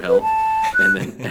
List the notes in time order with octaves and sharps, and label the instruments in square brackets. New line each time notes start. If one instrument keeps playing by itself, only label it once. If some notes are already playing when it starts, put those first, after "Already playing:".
[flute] B4
A5
F#6